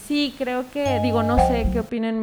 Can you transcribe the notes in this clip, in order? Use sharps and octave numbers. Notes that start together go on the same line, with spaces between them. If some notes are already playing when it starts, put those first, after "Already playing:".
G2 D#5 G#5
C2 F3 C5 F#5 G5
D2 F#3